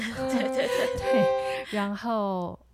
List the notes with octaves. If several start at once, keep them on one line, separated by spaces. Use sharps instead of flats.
C4
B4 C5
G4 C5